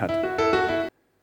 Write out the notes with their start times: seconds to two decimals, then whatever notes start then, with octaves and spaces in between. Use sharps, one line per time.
0.09 E4
0.23 F#4
0.38 E4 A4
0.53 F#4
0.69 E4